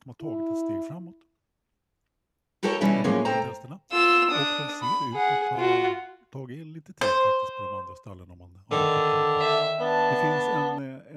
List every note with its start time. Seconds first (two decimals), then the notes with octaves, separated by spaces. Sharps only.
0.22 E4
2.63 E4 F#4 G4 A4 A#4 C#5
2.81 B2 E3 G3 C#4 D#4 E4
3.04 F#2 A2 F3 G#3 A#3 C#4
3.25 A2 C4 A4 C5 G5 A#5
3.92 F4 E6
4.31 D4 D#6
4.82 B5
5.14 G#4 F#5
5.57 F4 F#4
7.01 C5
8.72 D3 D#3
9.39 E5
9.80 B3 D4 A5